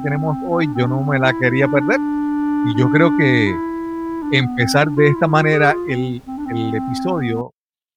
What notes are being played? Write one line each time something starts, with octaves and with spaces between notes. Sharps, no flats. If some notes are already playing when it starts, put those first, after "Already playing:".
Already playing: C4
C4
D4
C4
D4
C4
E4
E4
D4
D4
D4
E4
D4
B3
C4
D4
F4
E4
F4
G#4
F4
C4
C4
D4
C4
C4
B3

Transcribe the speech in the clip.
tenemos hoy, yo no me la quería perder. Y yo creo que empezar de esta manera el, episodio